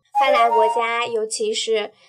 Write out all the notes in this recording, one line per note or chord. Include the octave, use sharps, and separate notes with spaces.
G#5
D5
F5
A#5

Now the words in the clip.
发达国家，尤其是